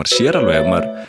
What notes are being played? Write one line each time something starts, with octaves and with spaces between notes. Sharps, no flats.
F#4 B4
C#5
A3
E5